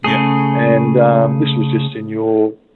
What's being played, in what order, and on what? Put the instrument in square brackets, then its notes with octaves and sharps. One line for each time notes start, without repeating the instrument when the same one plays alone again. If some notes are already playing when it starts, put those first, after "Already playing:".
[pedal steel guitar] C#3 A3 G#4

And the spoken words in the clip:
Yeah. And um, this was just in your